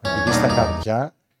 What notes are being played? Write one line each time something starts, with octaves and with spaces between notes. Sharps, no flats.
E2 C#4
B2 G3 A#3 D4 D#4
E2 D#4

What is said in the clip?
Επειδή στα χαρτιά